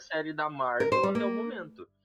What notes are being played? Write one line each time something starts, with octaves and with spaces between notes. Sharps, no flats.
A#4
C5
G3
A#3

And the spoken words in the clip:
série da Marvel até o momento.